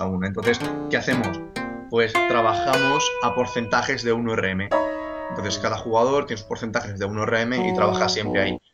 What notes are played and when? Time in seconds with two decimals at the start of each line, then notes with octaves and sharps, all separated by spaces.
0.43 A#3 C4 F#4
0.60 D3 F3 G#3
1.11 A#1 G3 G#3 B4
1.24 E3 G4
1.56 A#2 C4
2.15 F4
2.73 B4
4.71 D#4 C#5 D#5 E5 A#5 B5
7.57 F#3
8.24 B1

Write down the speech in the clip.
aún. Entonces, ¿qué hacemos? Pues trabajamos a porcentajes de 1RM. Entonces, cada jugador tiene sus porcentajes de 1RM y trabaja siempre ahí.